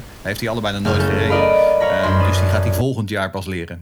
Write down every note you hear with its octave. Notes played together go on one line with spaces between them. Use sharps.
F#1 F6
A3 C#4 A4
A#4 B4 D5 D#5 F5 B5
C#5 F5 A#5 B5
F#2 D4 C5 B5 C6
D4 B4 D#6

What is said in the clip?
Daar heeft hij allebei nog nooit gereden. Ehm, dus die gaat hij volgend jaar pas leren.